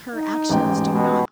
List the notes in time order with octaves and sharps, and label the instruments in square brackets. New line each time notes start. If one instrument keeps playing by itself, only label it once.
[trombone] D#4
[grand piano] A1 G#2 G5
[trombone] B2